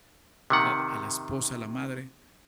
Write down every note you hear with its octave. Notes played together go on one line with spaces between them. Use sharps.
C3 D#3 F#5